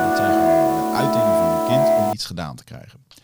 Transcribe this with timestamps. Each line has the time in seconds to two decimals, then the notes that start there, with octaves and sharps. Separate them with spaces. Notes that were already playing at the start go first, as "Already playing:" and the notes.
Already playing: A2 A3 B3 D4 F#4
0.28 A2 A3
0.98 E4 A4
1.68 B2 F#3 A3